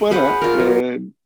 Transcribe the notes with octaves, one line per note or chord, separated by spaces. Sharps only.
G#4 B4 C5 F#5
F4 A#4
F#3